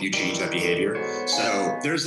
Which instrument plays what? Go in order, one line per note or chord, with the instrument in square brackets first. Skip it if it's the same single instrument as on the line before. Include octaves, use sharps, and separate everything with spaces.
[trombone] D#3 [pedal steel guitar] E3 G3
[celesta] A4
[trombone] G#2 [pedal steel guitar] B3 C5 C#5 [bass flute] F#4
[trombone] D#4 [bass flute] F5 [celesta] G#5